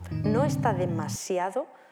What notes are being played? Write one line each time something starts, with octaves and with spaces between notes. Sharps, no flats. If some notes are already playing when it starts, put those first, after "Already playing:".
Already playing: F2
A2 D#3 D#4
D3 D4
G3
C3 C4
G3
A2
A#2 G3